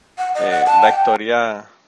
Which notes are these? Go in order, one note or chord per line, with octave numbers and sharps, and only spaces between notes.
F#5
D#5
F#5
A5
G5